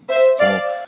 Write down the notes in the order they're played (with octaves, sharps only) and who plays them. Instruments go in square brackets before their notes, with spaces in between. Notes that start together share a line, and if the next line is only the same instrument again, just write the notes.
[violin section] C5 E5
D5 F5